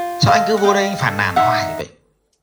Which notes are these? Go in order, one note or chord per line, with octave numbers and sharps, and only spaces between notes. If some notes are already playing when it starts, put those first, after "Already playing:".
Already playing: F4 G4
A4 D#5 F5
F#5
D#5 F5 G5
A4
D#4 E5 F#5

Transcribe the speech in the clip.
Sao anh cứ vô đây anh phàn nàn hoài vậy?